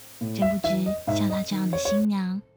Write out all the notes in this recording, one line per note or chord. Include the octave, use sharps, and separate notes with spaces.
A2
E5
E3 E5
D#5
G#2 E5
D#5
D#3
C#5
C#5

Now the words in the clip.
真不知像她这样的新娘